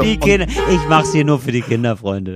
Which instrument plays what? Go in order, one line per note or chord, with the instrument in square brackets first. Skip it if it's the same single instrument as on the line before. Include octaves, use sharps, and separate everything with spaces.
[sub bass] A1 [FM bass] D#3
[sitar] G4 G#4 A#4
[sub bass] D#3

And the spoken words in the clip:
Die Kinder. Ich mach's hier nur für die Kinder, Freunde.